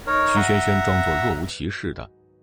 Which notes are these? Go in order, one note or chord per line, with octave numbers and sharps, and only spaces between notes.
D#4 A#4 C#5
E5 F#5 A#5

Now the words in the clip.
徐萱萱装作若无其事的